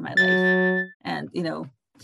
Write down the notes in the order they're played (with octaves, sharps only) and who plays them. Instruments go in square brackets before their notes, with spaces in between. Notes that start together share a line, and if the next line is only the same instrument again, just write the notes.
[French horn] F#3 [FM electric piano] A6